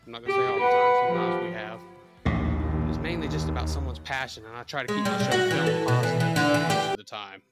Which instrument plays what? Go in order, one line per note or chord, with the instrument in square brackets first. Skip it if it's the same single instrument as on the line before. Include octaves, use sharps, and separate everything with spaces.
[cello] G4
B4 F#5
F3 G4
[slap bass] A#1 A2 [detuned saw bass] D#2
[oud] G#3
G3
C3
F#4
E3
A4
B2
E3
E3
D3
E3
G4